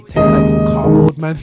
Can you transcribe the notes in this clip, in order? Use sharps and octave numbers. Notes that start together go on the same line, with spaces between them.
D#2 C#3 G#3 D#5
E1 D#3 G#3